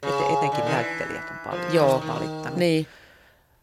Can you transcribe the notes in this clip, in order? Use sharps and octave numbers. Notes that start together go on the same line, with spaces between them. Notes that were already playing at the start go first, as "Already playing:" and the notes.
C#3
D3
D#3
E3
F3
D#3
D#3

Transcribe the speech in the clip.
Et, etenkin näyttelijät on paljon Joo, tästä valittanut. Niin